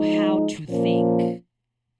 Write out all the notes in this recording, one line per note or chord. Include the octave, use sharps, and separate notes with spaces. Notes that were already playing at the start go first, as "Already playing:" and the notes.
Already playing: F3 G#3 D#4
A#2 F3 A#3 C#4